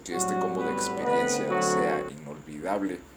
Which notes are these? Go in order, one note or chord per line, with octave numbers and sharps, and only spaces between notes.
A2 F#3 G3 C4 F#4
B3 B4
D3 A3 B3 C4 B4
F#3 F#4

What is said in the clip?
que este combo de experiencia sea inolvidable.